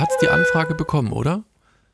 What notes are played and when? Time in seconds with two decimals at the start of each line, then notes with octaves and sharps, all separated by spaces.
0.01 G#5
0.10 C5
0.18 B4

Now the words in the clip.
hattest die Anfrage bekommen, oder?